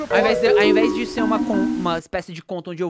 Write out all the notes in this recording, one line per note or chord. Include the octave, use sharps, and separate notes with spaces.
A#4 D5
B4 D#5
G#4 B4
D#4 F#4
D4 F4
B3 D#4
A#3 D4
B3 D#4